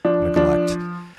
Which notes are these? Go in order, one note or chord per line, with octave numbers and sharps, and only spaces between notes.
F3 D4
F3 D4